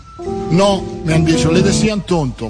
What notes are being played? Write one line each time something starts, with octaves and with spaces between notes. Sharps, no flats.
F4
B1 A2 F3 G4
B1 A2 F3
F1 E2 D3 F4
B3
B3
F1 E2 D3 A3